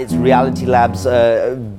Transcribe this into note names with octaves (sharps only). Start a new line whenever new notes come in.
E2
F#2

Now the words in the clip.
its Reality Labs uh,